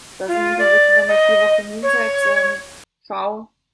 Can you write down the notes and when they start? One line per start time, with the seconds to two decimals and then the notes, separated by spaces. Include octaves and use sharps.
0.28 F4
0.59 D5
1.08 D#5
1.83 C#5